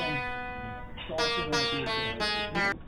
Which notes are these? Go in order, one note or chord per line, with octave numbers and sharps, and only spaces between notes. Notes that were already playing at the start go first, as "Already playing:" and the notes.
Already playing: B3
A#3
A#3
A3
G#3
G3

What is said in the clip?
om starten och alltihop det här. Mitt,